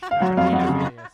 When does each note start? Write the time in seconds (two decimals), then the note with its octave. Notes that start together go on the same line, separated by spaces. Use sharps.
0.11 F5
0.20 F#3 F#5
0.37 F2 F5
0.52 F2 F#5
0.69 C#3